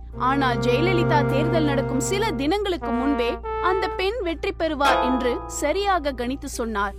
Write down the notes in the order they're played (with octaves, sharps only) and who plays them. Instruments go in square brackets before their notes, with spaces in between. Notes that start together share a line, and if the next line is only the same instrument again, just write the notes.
[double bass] C3 A#3
[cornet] A#3
A4
[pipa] E3 F3 A3 G#4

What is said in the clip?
ஆனால் ஜெயலலிதா தேர்தல் நடக்கும் சில தினங்களுக்கு முன்பே அந்த பெண் வெற்றி பெறுவார் என்று சரியாக கணித்து சொன்னார்.